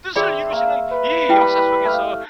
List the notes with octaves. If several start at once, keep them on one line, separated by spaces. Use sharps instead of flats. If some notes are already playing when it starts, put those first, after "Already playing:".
C4 G#4 D5 E5 B5
A#3 C#6
B4
G3 E4 G5
A3 G4 F5